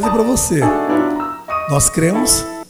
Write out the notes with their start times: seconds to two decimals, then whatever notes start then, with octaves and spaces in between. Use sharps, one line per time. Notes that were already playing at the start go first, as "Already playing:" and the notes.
0.02 D5 A5 A#5 D#6
0.62 A3 D4 D#4 F#4 G#4 A4
0.88 F#3 B3 D4 E4 F4
1.16 A#5 E6
1.48 D#5 C#6 D#6 D#7
2.13 E4 A4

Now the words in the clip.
dizer para você, nós cremos